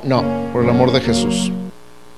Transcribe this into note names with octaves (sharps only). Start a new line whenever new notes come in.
F#1 F#2 C#3 A#3 C#4
F#1 F#2 C#3 A#3 C#4
C#2 C#3 F#3 A#3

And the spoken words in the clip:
No, por el amor de Jesús.